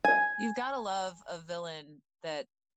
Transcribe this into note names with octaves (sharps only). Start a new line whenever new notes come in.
G#5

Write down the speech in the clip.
you've got to love a villain that